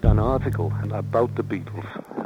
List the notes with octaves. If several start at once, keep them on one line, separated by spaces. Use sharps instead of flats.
G#2 D3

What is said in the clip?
an article about the Beatles